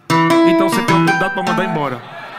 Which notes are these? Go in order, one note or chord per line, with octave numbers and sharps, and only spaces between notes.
E3
E4
A#3
E3
G5
A3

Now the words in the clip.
então você tem autoridade para mandar embora.